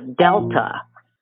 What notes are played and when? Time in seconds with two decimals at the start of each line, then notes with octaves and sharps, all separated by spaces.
0.20 F3 F#5
0.38 A#2